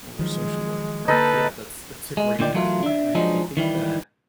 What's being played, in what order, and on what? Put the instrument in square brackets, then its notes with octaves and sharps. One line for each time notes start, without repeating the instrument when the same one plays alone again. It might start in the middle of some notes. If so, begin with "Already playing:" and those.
[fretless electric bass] D#3 F3 F#3 [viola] G#3
[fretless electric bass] D3 A#3 [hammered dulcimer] D#4 A4 [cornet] B4 [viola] A5
[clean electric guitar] G#3
D2 A#2 D#3 G4 D5
E3 F#3 A3 F4 A#4
D4 E5
F3 F#3 G#3 D4 D#4
D#3 E3 G3